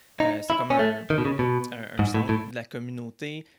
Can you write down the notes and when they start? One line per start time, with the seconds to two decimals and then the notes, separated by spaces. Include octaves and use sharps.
0.20 D#4
0.50 E4
0.70 C#4
0.79 A3
1.10 D#3
1.18 B2
1.25 C#3
1.39 B2
1.99 G#2
2.14 A2
2.29 A2